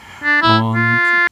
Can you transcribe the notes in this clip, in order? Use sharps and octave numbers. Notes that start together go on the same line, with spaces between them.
D4
E4
F4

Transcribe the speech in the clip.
Und